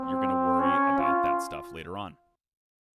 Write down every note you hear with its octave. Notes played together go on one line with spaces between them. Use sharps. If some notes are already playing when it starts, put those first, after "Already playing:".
Already playing: C4
C#4
F4